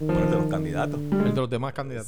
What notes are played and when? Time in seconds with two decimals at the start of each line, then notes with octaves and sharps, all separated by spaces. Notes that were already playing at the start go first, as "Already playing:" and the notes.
Already playing: D#3
0.09 F3
0.71 D3
1.12 G3
1.20 G#3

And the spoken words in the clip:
Bueno, el de los candidatos. El de los demás candidatos.